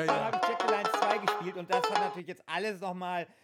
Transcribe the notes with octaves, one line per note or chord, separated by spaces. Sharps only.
C#3 C#4
F#4
F3 F4
F#3 F#4
A3 A4
A3 A4
G#3 G#4
F#3 F#4
G#3 G#4
G#3 G#4
B4
A4
G#3 G#4